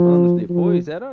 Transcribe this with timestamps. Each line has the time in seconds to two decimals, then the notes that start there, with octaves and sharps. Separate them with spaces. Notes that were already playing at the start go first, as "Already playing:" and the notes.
Already playing: F3
0.50 F3